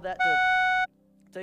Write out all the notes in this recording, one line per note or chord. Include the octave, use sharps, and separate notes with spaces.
F#5